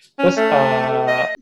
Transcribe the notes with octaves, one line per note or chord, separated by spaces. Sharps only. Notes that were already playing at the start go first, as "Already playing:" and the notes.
C#4
A3
D#5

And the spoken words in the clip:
Terus eh,